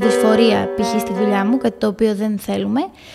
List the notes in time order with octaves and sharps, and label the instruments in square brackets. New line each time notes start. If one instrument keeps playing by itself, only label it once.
[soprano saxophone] B3 [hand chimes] G4 A#4 C#5
[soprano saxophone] A#3
B3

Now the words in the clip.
δυσφορία π.χ. στη δουλειά μου, κάτι το οποίο δεν θέλουμε.